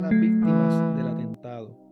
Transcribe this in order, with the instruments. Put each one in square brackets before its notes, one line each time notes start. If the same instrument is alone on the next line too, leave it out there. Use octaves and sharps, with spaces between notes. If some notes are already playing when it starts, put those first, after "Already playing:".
Already playing: [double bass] F#3
[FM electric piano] A3
[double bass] E3